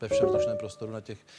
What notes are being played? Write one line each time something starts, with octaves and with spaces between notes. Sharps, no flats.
C#5
F#4
D5